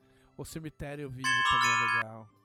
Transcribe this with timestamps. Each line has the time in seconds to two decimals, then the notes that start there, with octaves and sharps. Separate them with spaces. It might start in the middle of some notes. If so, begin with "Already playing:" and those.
1.24 C6 G#6 A6 C#7 E7 G7
1.45 B5 D6 E6 F7 G7
1.61 F6 A6 C#7 D#7
1.88 G#6